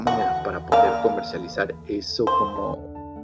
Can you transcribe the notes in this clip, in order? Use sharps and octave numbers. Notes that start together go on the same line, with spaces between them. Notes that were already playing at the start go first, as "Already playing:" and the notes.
F#4
A#3 D5 F5
C5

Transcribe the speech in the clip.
moneda para poder comercializar eso como